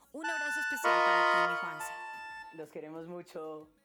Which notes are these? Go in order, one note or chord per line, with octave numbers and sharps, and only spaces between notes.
A5 F#6
F4 A#4 D#5 B5 C#6
A5